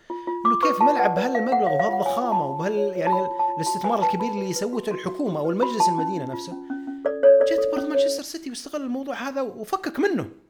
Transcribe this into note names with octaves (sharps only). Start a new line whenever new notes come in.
F4
F4
F4 D6
B4 C#6
F4 A5
B4 F#5
B4 D5
B4 F5
A4 F#5
C#5 F5
F5
F4 F#5
C#5 G#5
F4
A5
F4
F4
C#5
C#5
A5
C#5 B5
F4
A5
F4
F#4 A5
B4 G#5
B4 A5
B4 B5
B4
B4
F#4
F#4
F#4
F#4
B4
F#4 B5
F4 A5
C#4
C#4
F4
C#4
C#4
C#4
A4 D5
A4 C#5
A4 D5
A4
C#4
C#5